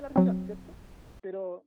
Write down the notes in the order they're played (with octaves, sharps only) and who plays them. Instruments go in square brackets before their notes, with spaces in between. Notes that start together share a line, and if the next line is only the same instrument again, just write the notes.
[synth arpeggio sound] F#3 C4